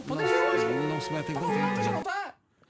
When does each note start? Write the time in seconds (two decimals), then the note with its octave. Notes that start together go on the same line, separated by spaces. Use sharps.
0.18 F4 F#4 A4 B4 A5 F6
0.68 F#3 A#4
1.47 G3 B3 G#4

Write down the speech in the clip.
Onde é que foi osga? Não se metem Estava ali contigo. ontem, já não está.